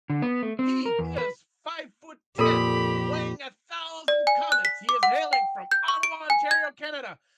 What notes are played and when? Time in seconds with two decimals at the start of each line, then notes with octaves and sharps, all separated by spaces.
0.10 D3
0.22 B3
0.43 A3
0.59 C4
0.86 A#4
0.99 E2
1.18 B4
2.39 F2 A#2 G4 A4 A#4 B5
4.08 D5
4.27 G#5
4.52 F#6
4.65 B6
4.89 D6
5.03 F#5
5.33 G5
5.71 G6
5.88 C#6
6.03 D7
6.30 G#5
6.51 G#6